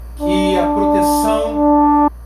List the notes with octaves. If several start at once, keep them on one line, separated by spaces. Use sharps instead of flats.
D4
D4
D4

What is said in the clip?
Que a proteção,